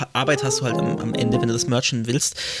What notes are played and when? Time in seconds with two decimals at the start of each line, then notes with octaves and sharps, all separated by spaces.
0.24 G4
0.36 G#4
0.49 C3 A4
0.70 E3 G#3 C#4 F4
0.92 D#3
1.13 G#3 C4
1.34 F3 F4